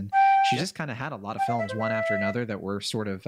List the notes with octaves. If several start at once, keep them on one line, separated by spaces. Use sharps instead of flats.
G5
G5
F5
E5
C5
E5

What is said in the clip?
and she yeah. just kind of had a lot of films one after another that were sort of